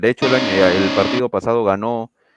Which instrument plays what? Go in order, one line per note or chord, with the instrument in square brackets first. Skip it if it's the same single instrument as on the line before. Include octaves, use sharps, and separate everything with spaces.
[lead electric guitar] C#4 D#4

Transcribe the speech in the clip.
De hecho, el, año, el partido pasado ganó